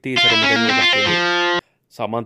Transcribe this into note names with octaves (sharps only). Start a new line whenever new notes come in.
F4
E4
C#4
A#3
C4
F4
C4
F3